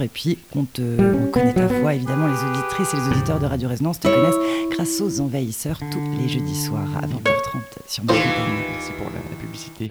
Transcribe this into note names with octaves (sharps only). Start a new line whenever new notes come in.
G3
C#4
B3
F#3
B3
G4 G#4 B4
D#1 G#2 C#3 F3
E4 C#5
D3
C#5
D#2 A2 D#3 E3 F4 C5 D#5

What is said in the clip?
Et puis, on, te, on connaît ta voix, évidemment. Les auditrices et les auditeurs de Radio Résonance te connaissent grâce aux envahisseurs tous les jeudis soirs à 20h30 sur notre antenne. Merci pour la, la publicité.